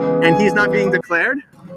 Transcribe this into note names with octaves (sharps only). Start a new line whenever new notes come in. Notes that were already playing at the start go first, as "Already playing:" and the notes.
Already playing: C#3 E3 G#3 B3
G#5
E3 G3 B3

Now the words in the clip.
and he's not being declared.